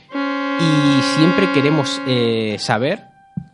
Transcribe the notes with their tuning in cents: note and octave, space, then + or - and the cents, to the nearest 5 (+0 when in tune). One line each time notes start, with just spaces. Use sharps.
C#4 +10 C5 +0